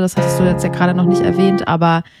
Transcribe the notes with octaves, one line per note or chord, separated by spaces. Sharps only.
C#3 F3 G#3
F4 G4
F4 G4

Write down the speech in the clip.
Das hattest du jetzt ja gerade noch nicht erwähnt, aber